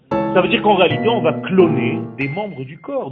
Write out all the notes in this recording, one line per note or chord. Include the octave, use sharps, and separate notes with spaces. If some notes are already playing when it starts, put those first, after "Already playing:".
C#2 E3 C#5 A5 E6
B2 A#3 B6
A#2 E3 A3 A#3 G4
C7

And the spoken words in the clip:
Ça veut dire qu'en réalité, on va cloner des membres du corps.